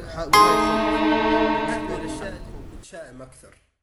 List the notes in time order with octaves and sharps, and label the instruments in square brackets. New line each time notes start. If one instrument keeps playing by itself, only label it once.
[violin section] A3 D#4 [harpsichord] G#4 [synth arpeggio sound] C6